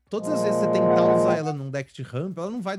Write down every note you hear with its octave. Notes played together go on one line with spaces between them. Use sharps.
A#2 F3 G#3
F#5
F#5
G5
F#5